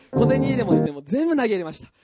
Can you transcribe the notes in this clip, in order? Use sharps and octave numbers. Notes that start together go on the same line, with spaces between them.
D#2 D3 G3 C4
C3 G3 C4
D#3 A#3